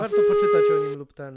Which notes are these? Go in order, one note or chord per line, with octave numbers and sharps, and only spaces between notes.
G#4